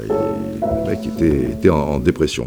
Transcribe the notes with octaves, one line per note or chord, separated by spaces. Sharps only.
A2 A4 C#5
A3
A2 B4 E5
A3
A2
A3
C#3
F#3 B3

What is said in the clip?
Le mec était, était en, en, dépression.